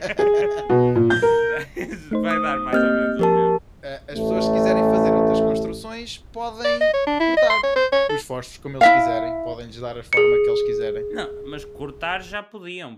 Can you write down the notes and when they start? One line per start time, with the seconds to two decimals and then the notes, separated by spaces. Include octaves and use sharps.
0.19 G#4
0.69 B2
0.95 A#2
1.10 G6
1.22 A#4
2.11 A3 D#4 C5
2.31 D#6
2.73 A#3 C4 G4 D#5 F6 G6
3.19 F3 G4 A#4 A5
4.15 A1 A3
6.64 D5
6.81 D#5
6.94 C#5
7.06 D4
7.20 E4
7.37 D#5
7.50 C6
7.63 C#5
7.76 C5
7.92 C#5
8.09 A4
8.81 E4 E5 F5
10.13 G#4 C#7